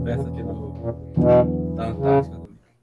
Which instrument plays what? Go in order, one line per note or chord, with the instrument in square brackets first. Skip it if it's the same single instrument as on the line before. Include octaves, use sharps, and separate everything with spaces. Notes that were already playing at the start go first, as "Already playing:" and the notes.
Already playing: [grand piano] E2 B2 A#3 C#4 E4
[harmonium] C#3
G2
A#2
[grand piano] E2 D3 F#3 B3 E4 [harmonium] B2
[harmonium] C#3